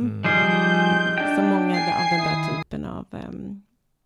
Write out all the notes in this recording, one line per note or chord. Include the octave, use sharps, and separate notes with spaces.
F3 G3 D#4 G#4 G6
D4 G5
G#5 C7
D#3 E4 D#6